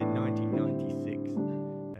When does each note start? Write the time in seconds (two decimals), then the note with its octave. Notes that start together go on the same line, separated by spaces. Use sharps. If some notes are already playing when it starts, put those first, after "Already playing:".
Already playing: A2 E3 B3 D4
0.51 D3 G3 C4 E4
1.36 D3 G3 D4